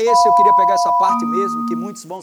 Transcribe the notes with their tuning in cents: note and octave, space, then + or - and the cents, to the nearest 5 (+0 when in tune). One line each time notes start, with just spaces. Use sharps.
F5 +0 B5 +0
A#3 +0 D#6 +0